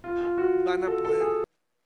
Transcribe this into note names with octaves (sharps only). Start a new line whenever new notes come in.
F4
F4
F#4
A4
A4
G#4